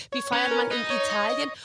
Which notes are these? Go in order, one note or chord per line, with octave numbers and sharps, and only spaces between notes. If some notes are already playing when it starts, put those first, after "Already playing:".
C#5
C#4 B4
A#4
D#4 B4
C#5
C#5
D#5
D#5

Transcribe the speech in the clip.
Wie feiert man in Italien?